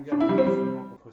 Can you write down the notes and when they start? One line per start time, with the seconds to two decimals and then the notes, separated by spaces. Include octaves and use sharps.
0.12 D4
0.20 E4
0.29 G3
0.38 C4
0.47 G3